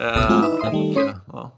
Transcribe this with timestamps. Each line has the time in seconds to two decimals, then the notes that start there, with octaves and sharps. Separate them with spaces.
0.15 G1 C#2 B2 A4 E5 D#6
0.28 F#3 G#3 A3 C4 F4 G#4
0.42 D#4 E4 B4 E5
0.59 A2 E5 C6 D#6
0.72 D#3 G3 A3
0.95 C#4 C#5 C6 D#6 B6